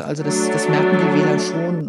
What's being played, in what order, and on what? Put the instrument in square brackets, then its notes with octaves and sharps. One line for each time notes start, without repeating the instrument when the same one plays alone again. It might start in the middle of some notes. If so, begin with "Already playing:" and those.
[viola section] F#3 A3 D4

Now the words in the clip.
Also das, das merken die Wähler schon.